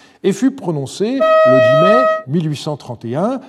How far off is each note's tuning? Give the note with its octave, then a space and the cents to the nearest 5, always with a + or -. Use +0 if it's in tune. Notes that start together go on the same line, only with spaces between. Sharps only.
D#5 +35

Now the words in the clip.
et fut prononcée le 10 mai 1831.